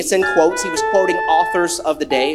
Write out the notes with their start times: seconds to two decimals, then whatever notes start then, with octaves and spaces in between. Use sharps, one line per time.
0.22 G#5 F6 A6
0.51 B4
0.76 A4 A5
2.10 G4 G#5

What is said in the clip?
It's in quotes. He was quoting authors of the day.